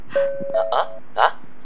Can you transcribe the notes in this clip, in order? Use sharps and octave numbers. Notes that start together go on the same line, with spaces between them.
C#5
E5